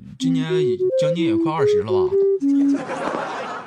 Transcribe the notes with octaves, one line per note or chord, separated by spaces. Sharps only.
C4
F#4
F#4
C5
E4
G#4
F#4
G4
C#4